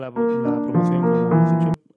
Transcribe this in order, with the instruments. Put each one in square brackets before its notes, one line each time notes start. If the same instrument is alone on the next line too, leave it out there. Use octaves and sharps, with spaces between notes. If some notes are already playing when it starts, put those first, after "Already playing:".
[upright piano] A#3
D4
F3
A#3
E3